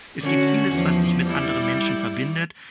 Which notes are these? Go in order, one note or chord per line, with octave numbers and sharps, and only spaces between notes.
D3 C#4 F#4
E2 F3
G3 E4